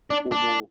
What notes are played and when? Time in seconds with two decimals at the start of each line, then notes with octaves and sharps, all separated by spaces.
0.10 D4
0.32 D4